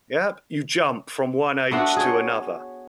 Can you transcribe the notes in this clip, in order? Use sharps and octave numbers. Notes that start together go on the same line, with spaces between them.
A3 B3 D4 F#4
G#4 C#5